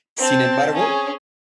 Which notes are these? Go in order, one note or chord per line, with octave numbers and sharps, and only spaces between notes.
C4 A5
C#4 G#4